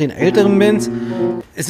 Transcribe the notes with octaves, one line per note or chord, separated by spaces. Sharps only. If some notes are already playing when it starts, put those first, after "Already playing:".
B2
A#2
A#2
F#3
F3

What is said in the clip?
den älteren Bands? Es